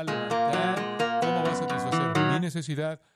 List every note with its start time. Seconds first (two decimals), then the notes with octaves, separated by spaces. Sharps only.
0.07 A#2 G#3
0.30 A#2 A#3
0.53 A#2 F#3
0.76 A#2 G#3
0.99 A#2 A#3
1.22 A#2 B3
1.45 F#2
1.69 F#2
1.92 E3
2.15 D#3 F#3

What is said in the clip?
a levantar, cómo va a satisfacer mi necesidad,